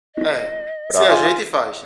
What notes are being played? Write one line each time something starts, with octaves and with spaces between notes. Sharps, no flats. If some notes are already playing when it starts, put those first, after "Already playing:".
D#5
F4 G#5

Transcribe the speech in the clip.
É. Pra- Se ajeita e faz.